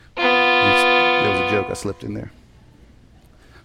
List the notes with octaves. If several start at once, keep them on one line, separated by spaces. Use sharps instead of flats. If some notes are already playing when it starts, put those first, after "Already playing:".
B3 F4